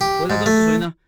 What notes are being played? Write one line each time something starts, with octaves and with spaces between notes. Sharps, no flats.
G4
G#2
A3